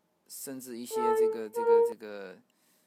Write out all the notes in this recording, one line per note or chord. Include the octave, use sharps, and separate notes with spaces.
A4
A#4